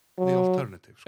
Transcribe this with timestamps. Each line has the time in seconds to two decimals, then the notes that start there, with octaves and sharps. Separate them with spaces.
0.18 F#3